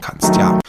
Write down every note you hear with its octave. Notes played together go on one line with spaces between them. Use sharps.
D#3 F#3 A3 D#4